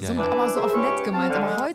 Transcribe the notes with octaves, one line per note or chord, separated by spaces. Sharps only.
E3 D4
G#4 A#4 C5 E5
C#2 G#2 C#4 G4 B4 C#6
C4 F5 A5
D3
G#3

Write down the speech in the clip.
Ja, so, ja. Aber so auf nett gemeint. Aber heute.